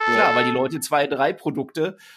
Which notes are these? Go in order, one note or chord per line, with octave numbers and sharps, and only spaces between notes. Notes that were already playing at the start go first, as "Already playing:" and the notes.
Already playing: A4